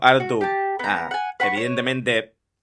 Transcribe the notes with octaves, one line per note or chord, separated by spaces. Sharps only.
F#4
G4 A5
B3 A#5
F#5 G#5
B4 F#5 G#5 C#6
C#5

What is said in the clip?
Artu, nada, evidentemente